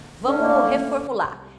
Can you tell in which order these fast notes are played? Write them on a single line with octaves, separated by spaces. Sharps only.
C#4 D3 A3 A2 A#3